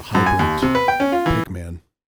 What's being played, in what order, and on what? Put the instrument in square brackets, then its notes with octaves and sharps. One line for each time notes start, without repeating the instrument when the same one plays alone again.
[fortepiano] F#2
G#5
D#2
C3
B4
G5
C#4
F4
E3